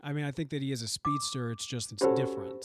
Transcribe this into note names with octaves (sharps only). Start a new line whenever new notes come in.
D6
C#4 F#4 G4 A4 C5 B5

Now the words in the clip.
I mean, I think that he is a speedster. It's just it's different.